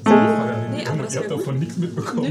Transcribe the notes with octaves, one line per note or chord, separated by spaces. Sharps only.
G#3 A3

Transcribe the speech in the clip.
Das war eine Frage an den Nee, nee, ihr habt davon nichts mitbekommen.